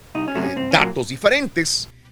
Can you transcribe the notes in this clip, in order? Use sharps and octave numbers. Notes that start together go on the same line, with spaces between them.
C2 D#4
C#4
C3 F#3 A3
C#4
C2 C4
C#4
A#2 F#3 A#3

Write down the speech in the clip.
eh, datos diferentes,